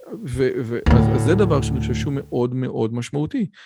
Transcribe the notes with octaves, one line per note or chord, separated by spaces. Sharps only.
D2 A2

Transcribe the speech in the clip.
ו, ו, אז, אז זה דבר שאני חושב שהוא מאוד מאוד משמעותי.